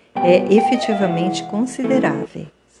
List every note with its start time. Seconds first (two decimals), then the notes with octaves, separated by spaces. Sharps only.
0.15 C2 B2 G3 B3 G5
0.58 G5
0.74 D#5
0.83 E5
0.92 F5
1.00 C3 E3 G#3 F#5
1.84 D2 C#3 E3 A3